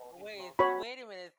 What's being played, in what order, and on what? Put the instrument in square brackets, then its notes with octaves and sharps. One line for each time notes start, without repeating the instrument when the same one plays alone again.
[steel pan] F#4 C#5 B5